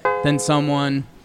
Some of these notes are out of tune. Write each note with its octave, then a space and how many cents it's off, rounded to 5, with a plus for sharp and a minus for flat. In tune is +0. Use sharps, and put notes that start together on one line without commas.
G#4 +0 C5 -45 F5 +35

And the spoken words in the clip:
than someone,